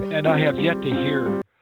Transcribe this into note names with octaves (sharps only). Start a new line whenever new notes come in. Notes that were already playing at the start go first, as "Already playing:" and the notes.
Already playing: G3
C4 F4
G3
C4 F4
G3